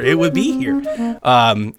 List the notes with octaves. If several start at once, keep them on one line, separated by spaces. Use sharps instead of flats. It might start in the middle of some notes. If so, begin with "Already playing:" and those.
G4
C#5
C4
C4
C#4
D#5
A#3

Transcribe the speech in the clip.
It would be here. Um,